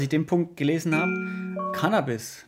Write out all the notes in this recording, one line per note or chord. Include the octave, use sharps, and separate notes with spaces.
F#3 A3 F#4 F6 D7 D#7
D5 C#6